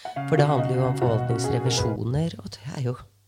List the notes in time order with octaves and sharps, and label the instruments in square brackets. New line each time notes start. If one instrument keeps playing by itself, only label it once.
[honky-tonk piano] F#5
[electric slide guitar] C#3 [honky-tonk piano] F5
[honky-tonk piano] F#4
[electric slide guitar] C#3
[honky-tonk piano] D#4
[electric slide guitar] C#3
[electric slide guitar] B2 [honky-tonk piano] F#4
[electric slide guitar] C#4
[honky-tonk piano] G#4
[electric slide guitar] B2
[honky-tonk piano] A#4
B4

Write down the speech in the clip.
For det handler jo om forvaltningsrevisjoner, og det er jo